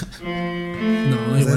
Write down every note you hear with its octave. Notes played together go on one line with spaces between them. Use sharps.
F3
A3